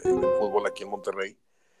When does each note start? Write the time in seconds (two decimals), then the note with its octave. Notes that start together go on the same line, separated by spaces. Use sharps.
0.05 F#4
0.11 C4
0.17 G#4
0.23 C5